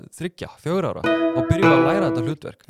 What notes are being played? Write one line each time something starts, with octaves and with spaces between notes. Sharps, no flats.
E4 B4 D#5
E3 B4 E5